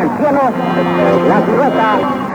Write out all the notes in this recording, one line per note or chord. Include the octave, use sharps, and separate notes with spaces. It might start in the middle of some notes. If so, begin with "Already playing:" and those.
F3 C4
C4